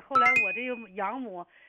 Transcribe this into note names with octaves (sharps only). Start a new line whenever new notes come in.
E6
C7
D#7